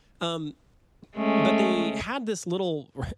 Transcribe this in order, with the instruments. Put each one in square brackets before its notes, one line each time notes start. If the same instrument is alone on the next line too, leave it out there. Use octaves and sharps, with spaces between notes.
[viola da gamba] G#3 A3 C#4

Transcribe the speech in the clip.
Um, but they had this little